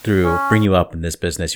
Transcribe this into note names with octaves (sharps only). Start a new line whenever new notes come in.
C#4